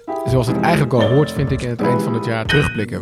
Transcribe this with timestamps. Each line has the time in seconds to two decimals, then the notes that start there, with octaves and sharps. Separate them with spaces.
0.07 E4 G4 G#4
0.47 F2 G#2 C3 E3
0.98 F1 C#5 D5 A6 G7
1.79 A#1 G#2 C3 E3 B4
2.49 F#6 G6 A#6 D#7 F#7 G7